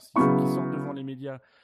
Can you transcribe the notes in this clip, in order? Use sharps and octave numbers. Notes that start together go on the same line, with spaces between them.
C#3 F#3 B3 E4 C#6